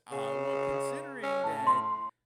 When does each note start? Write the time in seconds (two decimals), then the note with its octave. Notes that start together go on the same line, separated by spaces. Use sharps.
0.11 C#3
1.23 C#4
1.44 A2 A5
1.67 C6